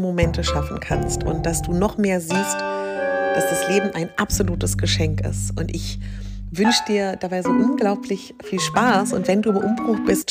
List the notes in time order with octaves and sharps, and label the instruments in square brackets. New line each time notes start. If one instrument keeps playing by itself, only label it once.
[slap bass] D2 D3 E3 [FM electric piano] A#2
[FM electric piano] C5 D6 E6
[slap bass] D1 C#3 [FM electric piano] B1 F4 G5
[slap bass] F#1 D#3
[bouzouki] G3 D4 [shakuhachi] A5
[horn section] F#2 G4 G5 [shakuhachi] C#5
[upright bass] F#1 G2
[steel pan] F#5 G#5 A5
[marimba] B3 C#4 [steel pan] B4
[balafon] G#4
D#3
G#3
B3
C#5
C5
G3
A#3
D#4
B3
D#4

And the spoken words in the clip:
Momente schaffen kannst und dass du noch mehr siehst, dass das Leben ein absolutes Geschenk ist. Und ich wünsche dir dabei so unglaublich viel Spaß. Und wenn du im Umbruch bist,